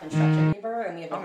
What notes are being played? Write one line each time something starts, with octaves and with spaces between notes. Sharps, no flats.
D#3